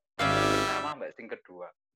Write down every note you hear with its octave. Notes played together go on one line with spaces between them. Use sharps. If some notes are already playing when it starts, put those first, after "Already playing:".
G#1 G3 C#4 D5 E5 F5